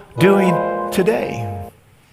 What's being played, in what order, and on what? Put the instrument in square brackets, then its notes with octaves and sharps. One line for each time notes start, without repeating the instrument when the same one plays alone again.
[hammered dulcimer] A#2 F3 G#3 [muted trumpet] B4
[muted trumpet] C5